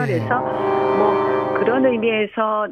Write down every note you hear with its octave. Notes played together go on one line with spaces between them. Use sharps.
D2 G#2 C3
G4